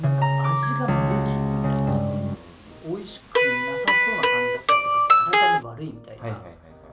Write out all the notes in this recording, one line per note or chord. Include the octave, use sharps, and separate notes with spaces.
C#3
A#5
D6
G#6
C#2
F#4
C#3
G2
B4
B4
B4
D5
E6
G#4